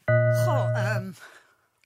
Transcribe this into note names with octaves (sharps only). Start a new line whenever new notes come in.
A#2 D#5 F#6 B6